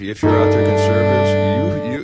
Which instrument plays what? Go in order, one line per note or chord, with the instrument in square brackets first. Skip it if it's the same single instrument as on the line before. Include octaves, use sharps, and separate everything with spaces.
[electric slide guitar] G2 G3 [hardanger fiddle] A3 D4 [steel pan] D#4 A4